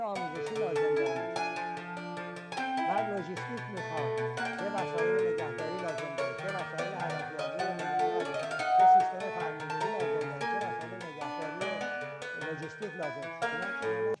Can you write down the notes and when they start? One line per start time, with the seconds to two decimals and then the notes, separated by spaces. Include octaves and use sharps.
0.15 B3 F#5
0.35 D3
0.46 A#5
0.56 D3
0.76 C#4 A5
0.96 E4
1.06 G#5
1.16 F3
1.36 D4 G#5
1.56 F3
1.77 F3
1.97 D4
2.17 F3
2.36 F3
2.52 G#5
2.57 C4 G5
2.77 E4
2.98 A#2
3.17 B3
3.37 B2
3.57 B2
3.77 A3
3.97 B2
4.17 B2
4.37 A#3 F#5
4.45 G5
4.53 F#5
4.58 D4
4.78 D3
4.98 A#3
5.19 A#2
5.38 A#2
5.58 D4
5.79 E3
5.88 E5
5.98 E3
6.18 A#3 C#5
6.39 D#3
6.49 D5
6.59 D#3
6.78 B3 D5
7.00 D#3
7.10 D5
7.19 D#3
7.39 C#4 D#5
7.59 F3 F#5
7.79 F3 F#5
7.99 A3
8.20 C#4
8.25 D5
8.34 D#5
8.39 D#3 E5
8.51 F5
8.59 D#4 F#5
8.79 F#3
9.00 F#3
9.20 A3
9.40 D#3
9.60 D#3
9.70 A5
9.80 A3 A#5
10.00 C#3
10.21 C#3
10.41 A#3 G#5
10.61 A#2
10.81 A#2
11.01 B3
11.21 D4
11.42 E3
11.61 G#3 D5
11.81 B3
12.01 C#3
12.22 B3
12.41 D#3
12.62 D#3
12.82 B3
13.03 E4
13.22 E3
13.42 A#3 F5
13.62 C#4
13.82 A2